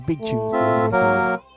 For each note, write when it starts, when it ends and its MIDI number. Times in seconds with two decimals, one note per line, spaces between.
0.21 0.91 57
0.52 0.86 60
0.52 0.86 65
0.52 0.86 76
0.92 1.35 54
0.92 1.35 58
0.92 1.35 70
0.92 1.31 73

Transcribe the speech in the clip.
big tune still anyway. So yeah,